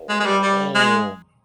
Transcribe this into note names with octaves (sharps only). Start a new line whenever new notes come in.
G#3
G#3
G3
G3
G#3